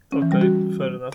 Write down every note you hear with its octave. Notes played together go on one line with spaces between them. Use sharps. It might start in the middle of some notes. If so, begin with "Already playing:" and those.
C#4
E3
G3
F#4